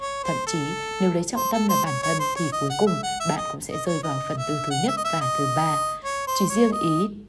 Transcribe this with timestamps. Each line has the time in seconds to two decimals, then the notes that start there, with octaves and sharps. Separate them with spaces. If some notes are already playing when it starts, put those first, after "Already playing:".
0.01 C#5
0.23 C5
0.47 A4
1.36 C5
1.52 A4
1.69 C5
1.86 C#5
2.03 C#5
2.19 C5
2.36 C#5
2.53 D#5
2.70 F#5
2.87 E5
3.03 F#5
3.20 E5
3.37 D#5
3.71 D#5
3.87 C#5
4.03 D#5
4.37 E5
4.71 F#5
4.88 E5
4.97 D#5
5.05 E5
5.21 D#5
6.04 C#5
6.27 C5
6.50 C#5
6.73 D#5